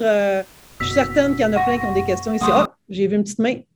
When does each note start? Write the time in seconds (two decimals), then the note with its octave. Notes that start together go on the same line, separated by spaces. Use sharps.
0.80 F#1 B2 E6 B6
1.56 F#5 C#6 A#6
2.41 D2 G3 A3 F#5 C6 C#6 D#6